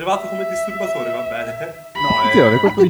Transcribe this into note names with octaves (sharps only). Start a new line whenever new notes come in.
E5
B5